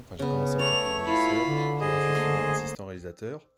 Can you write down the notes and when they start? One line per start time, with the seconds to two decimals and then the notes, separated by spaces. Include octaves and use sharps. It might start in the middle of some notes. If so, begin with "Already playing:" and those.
0.19 C#3 B3
0.59 A3 C#5 D5 F7
1.07 E4 F4 B5
1.47 D3
1.80 G#4 C5 D#5
2.15 A3 A#3